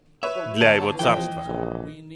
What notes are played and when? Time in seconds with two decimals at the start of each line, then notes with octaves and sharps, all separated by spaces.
0.23 B4 C#5 E5
0.61 G1 A5
0.99 E3 F3 D#5 G5
1.46 A#1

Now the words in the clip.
для Его Царства.